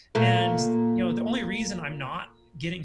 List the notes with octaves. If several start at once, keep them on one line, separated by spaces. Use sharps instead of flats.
A#2 A3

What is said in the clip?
And you know the only reason i'm not getting